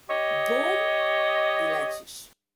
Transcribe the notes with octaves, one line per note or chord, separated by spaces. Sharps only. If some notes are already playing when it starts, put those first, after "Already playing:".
G4 C#5 D#5